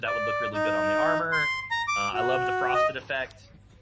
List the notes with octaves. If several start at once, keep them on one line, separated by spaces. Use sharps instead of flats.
D5
D#4
C6
A#5
D6
F#4
D#5